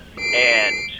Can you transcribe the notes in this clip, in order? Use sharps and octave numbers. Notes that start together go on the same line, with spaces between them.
C7 D7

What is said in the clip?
and